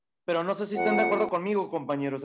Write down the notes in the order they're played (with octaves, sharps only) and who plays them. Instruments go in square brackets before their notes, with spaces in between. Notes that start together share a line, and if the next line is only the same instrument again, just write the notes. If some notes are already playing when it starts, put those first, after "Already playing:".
[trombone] F2 [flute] F#5